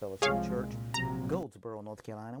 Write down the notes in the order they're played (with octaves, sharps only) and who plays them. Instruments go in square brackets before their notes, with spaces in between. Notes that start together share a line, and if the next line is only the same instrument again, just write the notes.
[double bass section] C2 F3 G#3 [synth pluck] G#4 C#5 F5
[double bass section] A#2
[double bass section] A#1 C3 F#3 [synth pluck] A#5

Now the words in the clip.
Fellowship Church, Goldsboro, North Carolina.